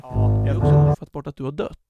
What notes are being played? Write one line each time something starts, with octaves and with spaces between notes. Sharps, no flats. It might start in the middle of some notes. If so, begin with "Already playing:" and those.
G#1
E2 D3